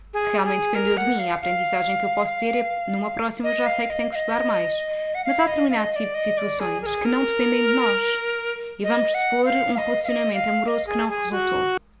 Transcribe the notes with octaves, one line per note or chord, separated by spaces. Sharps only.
G#4
G#4
A#4
F#5
F5
F5
D#5
F5
D#5
F5
D#5
F#5
F5
D#5
F5
D#5
D#5
D5
D#5
D5
G#4
A#4
G#4
A#4
D#5
F#5
F5
F5
D#5
F5
D#5
F5
F5
D#5
G#4
G#4
F#4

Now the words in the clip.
realmente dependeu de mim. A aprendizagem que eu posso ter é numa próxima eu já sei que tenho que estudar mais. Mas há determinado tipo de situações que não dependem de nós. E vamos supor um relacionamento amoroso que não resultou.